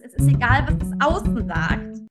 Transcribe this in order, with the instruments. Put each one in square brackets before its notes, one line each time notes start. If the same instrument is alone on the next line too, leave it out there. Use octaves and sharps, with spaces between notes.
[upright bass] C#3
F#2
A2
B2
E3
F#3
A3
F#3
F#3
E3
A3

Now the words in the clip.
es ist egal, was das Außen sagt.